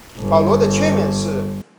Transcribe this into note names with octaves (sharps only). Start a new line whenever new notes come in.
G1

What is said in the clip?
保罗的劝勉是